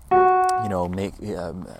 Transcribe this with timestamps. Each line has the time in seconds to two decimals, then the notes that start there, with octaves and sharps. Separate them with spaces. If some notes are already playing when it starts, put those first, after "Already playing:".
0.11 F#4